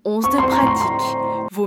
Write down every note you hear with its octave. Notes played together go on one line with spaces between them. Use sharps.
C4 C#6
C4 C6
A#5
A2 C6
A3 C6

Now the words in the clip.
once de pratique vaut